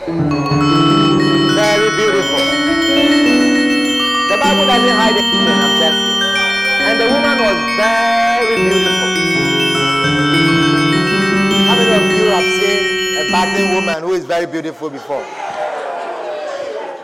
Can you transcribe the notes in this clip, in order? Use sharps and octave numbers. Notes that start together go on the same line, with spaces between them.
E3
D3
C#3 C#6
D3 C#6
E6
E3
E6
G3 E6
E3
F#3 C#6
A#6
E4 E6
F#6
C#7
F#6
C#7
C#4 F#6
G7
C#4
C#7
D4
A#6
E4 A#6
G7
C#4
D4 E7
A#6
B3 E7
A#6
A#6
E7
G7
D6
D6
E7
G3 G7
G7
B3 A#6
A#6
A#3 G7
G7
G3 G7
A#3
G3 F#6
G7
G7
F#6
G7
G6
D7
A#6
D7
C#4 A#6
D7
A#3 D7
A#6
C#6
C#6
C#7
G6
C#6
C#6
G6
C#7
F#3 E7
G7
F#3 F#6
F#6
E3 C#7
C#3 C#7
G7
E7
C#3 E6
E6
D3 G6
E6
E3 C#7
C#6
D3
G6
E3 C#7
F#3 A#6
G3 E7
A#6
G3 E7
G3 G7
F#3 E7
E7
F#3 E7
F#3 A#6
F#7
D7
F#7
A#6
A#6
F#7
A#6
G3 E7
A#6
G3 E7
E7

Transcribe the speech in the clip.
Very beautiful. The Bible doesn't hide anything, I'm telling you. And the woman was very beautiful. How many of you have seen a bathing woman who is very beautiful before?